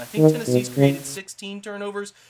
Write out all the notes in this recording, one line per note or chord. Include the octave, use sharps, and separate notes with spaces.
D#3
B2
C#3